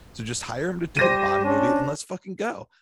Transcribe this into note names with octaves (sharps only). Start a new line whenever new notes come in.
G3 G4 C5 A#6 D#7
C#4 D4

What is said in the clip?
So just hire him to do a Bond movie and let's fucking go.